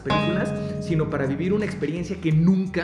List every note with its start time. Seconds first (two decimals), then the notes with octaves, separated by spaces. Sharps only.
0.10 F#1 D3 G3 G#3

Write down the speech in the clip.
películas, sino para vivir una experiencia que nunca